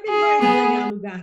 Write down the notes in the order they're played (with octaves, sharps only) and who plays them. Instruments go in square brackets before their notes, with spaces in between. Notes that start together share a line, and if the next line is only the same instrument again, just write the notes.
[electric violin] G#4
[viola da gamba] B3 [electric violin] G#4